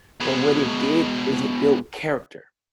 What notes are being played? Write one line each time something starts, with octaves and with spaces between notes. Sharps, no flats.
B2 G#3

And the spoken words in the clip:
But what it did is it built character.